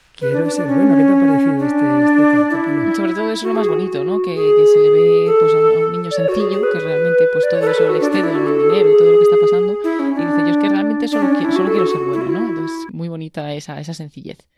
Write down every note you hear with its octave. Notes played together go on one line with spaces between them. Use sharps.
B4
D4
D4
D4
C#4
D4
E4
F#4
G#4
F#4
G#4
A4
D5
C#5
F#4
G#4
G#4
B4
D5
C#5
A4
B4
A4
F#4
D4
D4
E4
F#4
A4
G#4
E4
C#4
D4
D4
C#4
D4
E4
F#4
A4
F#4
F#4
E4
F#4
E4